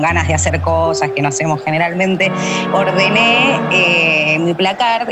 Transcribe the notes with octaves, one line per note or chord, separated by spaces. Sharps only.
F2
G4
D3 D#3 F#3 A#3 C#5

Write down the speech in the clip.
ganas de hacer cosas que no hacemos generalmente, ordené eh, mi placar